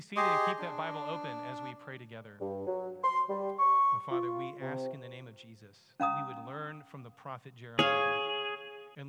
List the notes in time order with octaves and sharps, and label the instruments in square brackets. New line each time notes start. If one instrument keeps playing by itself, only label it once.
[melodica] G4 G#4 D#5 C6
D4
[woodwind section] G2
F#3
C6
G3
C#6
F4
C3
[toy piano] C#4 F5 A#5 D#6
[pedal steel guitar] G#4 [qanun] C#5 F5